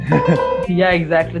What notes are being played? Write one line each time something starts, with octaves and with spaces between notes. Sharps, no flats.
B4
C5
B4